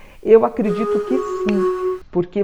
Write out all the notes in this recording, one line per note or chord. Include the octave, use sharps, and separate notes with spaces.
G#4
F#4
F#4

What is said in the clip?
Eu acredito que sim, porque